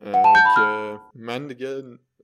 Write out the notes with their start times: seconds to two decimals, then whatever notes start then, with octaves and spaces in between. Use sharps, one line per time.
0.14 F#5
0.24 A5
0.35 G6
0.45 B5
0.56 F6